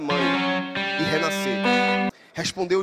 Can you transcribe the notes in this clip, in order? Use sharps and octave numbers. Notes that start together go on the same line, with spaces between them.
F3
C#4
F#3
G3
B3